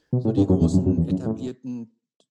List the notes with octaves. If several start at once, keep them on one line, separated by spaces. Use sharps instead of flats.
B2
A2
G2
F#2
E2
F#2
F#2
E2
F#2
A2